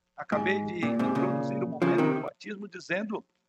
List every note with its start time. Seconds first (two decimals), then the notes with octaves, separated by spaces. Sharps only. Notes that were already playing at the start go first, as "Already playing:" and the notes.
0.32 G#2
0.83 A#2
0.99 G#2 C3
1.15 A#2 C#3
1.82 C#3 F3
1.98 C3 D#3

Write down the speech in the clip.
Acabei de introduzir o momento do batismo dizendo